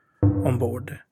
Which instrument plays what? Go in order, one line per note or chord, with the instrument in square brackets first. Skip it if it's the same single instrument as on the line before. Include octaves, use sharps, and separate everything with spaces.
[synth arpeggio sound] G2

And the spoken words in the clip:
ombord.